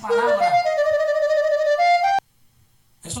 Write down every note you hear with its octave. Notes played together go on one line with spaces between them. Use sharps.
A#4
D5
F5
F5
D#5
D5
D#5
D5
D#5
D5
D#5
D5
D#5
D5
D#5
D5
D#5
D5
F5
G5